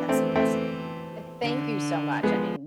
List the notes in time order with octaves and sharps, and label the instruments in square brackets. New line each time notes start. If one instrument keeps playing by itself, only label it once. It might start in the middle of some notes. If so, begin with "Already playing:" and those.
Already playing: [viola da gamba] E3 [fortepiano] B3 D4
[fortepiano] A3 C4
A3 C4
[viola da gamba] D3
[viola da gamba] F3 [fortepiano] G#3 B3